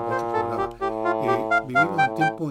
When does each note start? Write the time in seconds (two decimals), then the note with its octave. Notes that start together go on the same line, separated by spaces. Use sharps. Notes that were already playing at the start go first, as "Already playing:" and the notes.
Already playing: A#2
0.11 C5
0.34 A4
0.58 G4
0.80 A2 G4
1.05 F4
1.27 G4
1.51 F5
1.75 G2 F5
1.98 G5
2.06 A2
2.21 G5